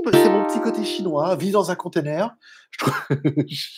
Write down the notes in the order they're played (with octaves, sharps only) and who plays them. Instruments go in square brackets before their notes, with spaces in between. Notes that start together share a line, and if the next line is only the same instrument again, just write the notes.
[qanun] D#4 F4 G4 A4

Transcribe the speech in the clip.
c'est mon petit côté chinois, vit dans un conteneur.